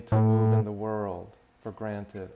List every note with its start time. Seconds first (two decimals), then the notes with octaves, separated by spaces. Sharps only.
0.12 A2